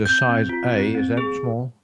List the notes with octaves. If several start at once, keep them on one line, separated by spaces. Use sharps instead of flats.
C4 G6
C4
F4
C4
C4
G#4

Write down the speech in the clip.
a size A is that small?